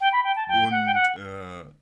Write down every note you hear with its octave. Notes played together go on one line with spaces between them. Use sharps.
G5
B5
G5
A5
G5
F#5
G5
F#5